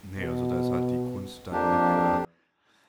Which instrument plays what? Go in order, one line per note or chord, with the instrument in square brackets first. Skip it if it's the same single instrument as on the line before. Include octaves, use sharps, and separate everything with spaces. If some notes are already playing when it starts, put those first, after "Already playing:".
[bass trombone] B2
[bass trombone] F2 [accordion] A#3 D4 G4